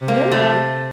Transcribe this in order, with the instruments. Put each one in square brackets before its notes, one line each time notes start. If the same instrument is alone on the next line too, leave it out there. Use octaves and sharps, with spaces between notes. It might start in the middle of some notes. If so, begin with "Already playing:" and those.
Already playing: [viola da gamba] C3
[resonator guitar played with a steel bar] A#3
A3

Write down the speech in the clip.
Yeah,